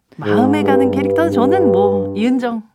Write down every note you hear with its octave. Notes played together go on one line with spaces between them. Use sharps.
G#2
G2
G2
G2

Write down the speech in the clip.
마음에 가는 캐릭터는 저는 뭐 이은정.